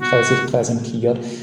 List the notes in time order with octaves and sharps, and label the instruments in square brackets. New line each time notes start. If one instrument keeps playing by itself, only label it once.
[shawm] F#4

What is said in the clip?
sich präsentiert